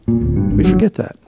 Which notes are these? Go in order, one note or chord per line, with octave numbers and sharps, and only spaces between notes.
A#2
D1
G2
G#1
F#3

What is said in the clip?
We forget that.